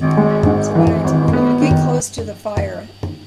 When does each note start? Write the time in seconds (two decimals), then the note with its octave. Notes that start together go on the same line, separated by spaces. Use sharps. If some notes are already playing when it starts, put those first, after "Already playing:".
Already playing: G#1
0.17 G#3
0.46 G#2
0.75 E3
1.04 G#1
1.33 B3
1.62 D#3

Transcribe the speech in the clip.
So when I when you get close to the fire,